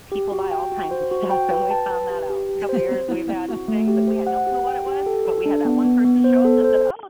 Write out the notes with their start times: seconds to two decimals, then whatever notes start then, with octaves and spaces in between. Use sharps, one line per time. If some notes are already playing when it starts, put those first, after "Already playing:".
0.12 G4
0.32 F#4
0.51 G5
0.72 F#4
0.91 C5
1.11 F#4
1.30 G5
1.51 B4
1.71 A5
1.90 B4
2.10 G4
2.30 G4
2.49 G4
2.69 C5
2.89 C4
3.08 E4
3.28 C4
3.49 F#4
3.68 A3
3.88 G4
4.08 C5
4.27 F#5
4.47 G4
4.67 G5
4.86 G4
5.06 A4
5.25 A4
5.46 D4
5.65 B3
5.85 B3
6.05 B3
6.24 C5
6.45 A4
6.64 C5